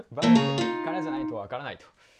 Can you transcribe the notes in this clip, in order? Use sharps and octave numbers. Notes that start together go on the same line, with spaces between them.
E3 A3 A#3
C#3 G#4 C#5 A#5
D#4 F4